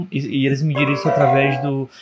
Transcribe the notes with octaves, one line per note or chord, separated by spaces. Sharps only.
G4 D5 B5 E6
G#4
B4 C#5 E5 F5 B5
G4 F5 F#5
D4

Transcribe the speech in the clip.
e, e eles mediram isso através do,